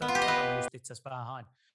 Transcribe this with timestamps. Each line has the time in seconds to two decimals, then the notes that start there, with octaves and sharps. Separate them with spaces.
0.02 B3
0.08 F4
0.15 G4
0.22 D#5
0.28 B4